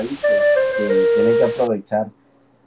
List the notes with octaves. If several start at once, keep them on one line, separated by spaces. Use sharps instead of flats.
D5
D5
C5
C5
A#4